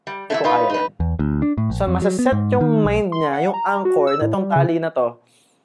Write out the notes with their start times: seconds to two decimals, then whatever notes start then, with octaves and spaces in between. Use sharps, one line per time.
0.07 G3
0.30 A3 E4 E5
0.44 D#4 F4 B4
0.70 D#4 B4
1.00 E2
1.19 D2
1.42 D4
1.58 A2
1.70 A#1
1.87 F2
2.02 F#3
2.19 B3
2.32 G#2
2.61 D#3
2.85 B1
3.12 C6
3.33 F#5
3.54 A#5
3.85 F#4
4.07 E6
4.21 A2
4.34 G3
4.56 C#3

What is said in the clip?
hindi ko kaya yan. So, masaset yung mind niya, yung anchor na itong tali na to,